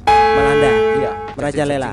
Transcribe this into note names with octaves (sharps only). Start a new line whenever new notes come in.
A3 G#5